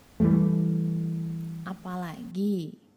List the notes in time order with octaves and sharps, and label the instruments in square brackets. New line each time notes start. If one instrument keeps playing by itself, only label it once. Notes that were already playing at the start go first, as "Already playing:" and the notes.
[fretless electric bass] E3 F3 G3 A3